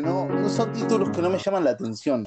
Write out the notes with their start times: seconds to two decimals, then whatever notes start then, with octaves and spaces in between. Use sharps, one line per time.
0.03 C#3
0.29 F#3 A#3 C#4
0.55 C#3
0.80 F#3 A#3 C#4
1.06 G#2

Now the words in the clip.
no, no son títulos que no me llaman la atención.